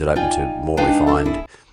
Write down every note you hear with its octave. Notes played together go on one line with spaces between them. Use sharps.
D#4 F4 D5 G5 G#5
G#3 D4 D#4 B4 F5 G5
D4 A4
E4 G#4